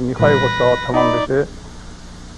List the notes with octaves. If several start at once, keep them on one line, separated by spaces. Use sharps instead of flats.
A#2 E3 G3 B4 A#6
D#4 D5 B5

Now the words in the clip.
می‌خوای قصه تمام بشه